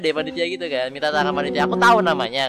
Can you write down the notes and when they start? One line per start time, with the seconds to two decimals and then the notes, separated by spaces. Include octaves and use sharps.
0.17 C4
1.12 G3
1.20 F#3
1.32 C4
1.45 B3
1.58 F#3
1.71 F#3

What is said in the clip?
deh panitia gitu kan. Minta tangan panitia. Aku tahu namanya